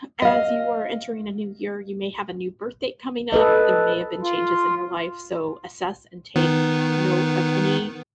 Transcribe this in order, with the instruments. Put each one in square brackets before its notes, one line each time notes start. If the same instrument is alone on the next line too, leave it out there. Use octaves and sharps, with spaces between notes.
[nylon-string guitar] D#5 F5
[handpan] A4 B4 D#5
[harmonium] F4
[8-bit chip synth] D#3 B3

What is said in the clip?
as you are entering a new year you may have a new birth date coming up there may have been changes in your life so assess and take note of any